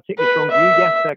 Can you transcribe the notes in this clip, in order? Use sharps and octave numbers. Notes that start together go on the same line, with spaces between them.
B4
E5